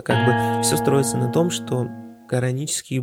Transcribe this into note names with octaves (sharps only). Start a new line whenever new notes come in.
A2 A#3 G#5 A#5